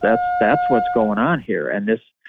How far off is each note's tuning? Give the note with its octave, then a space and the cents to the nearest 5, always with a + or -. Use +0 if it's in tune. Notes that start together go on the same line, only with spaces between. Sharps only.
F5 +45